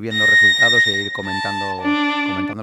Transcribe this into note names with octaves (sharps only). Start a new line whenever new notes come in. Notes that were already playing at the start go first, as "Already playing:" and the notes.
A#6
A5
D4